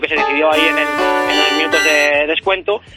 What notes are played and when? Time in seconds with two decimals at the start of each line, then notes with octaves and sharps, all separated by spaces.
0.16 G#4 A4 D5
0.54 D4
0.98 F#4 A4 B4 C#5
1.29 G4 F#6
1.72 G4 F6 B6